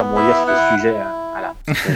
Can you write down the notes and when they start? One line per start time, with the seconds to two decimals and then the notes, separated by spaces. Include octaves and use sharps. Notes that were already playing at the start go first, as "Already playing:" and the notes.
Already playing: B3
0.16 E4 E5
0.47 E4 F#5
0.79 E4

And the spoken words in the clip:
rebondir sur ce sujet. Euh, voilà.